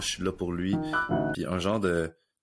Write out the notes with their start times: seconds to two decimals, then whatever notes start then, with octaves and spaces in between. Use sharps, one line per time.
0.73 D#3
0.93 B5 D6 E6 F#6
1.09 A1 D2 D#4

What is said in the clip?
je suis là pour lui, puis un genre de,